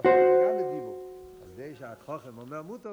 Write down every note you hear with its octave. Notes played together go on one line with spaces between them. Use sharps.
F#4 C5